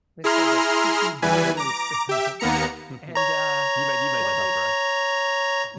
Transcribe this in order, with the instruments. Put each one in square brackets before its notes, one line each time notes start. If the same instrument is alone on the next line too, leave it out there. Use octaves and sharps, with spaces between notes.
[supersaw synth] E4 G#4 A#5 C6 F6
E2 E3 G3 B4 G#5
A#5 D6
G4 E5
D#2 A#3 B3 A#5 C#7
[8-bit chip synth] C#5 A#5